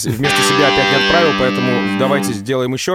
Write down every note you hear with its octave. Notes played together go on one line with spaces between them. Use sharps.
G2 G4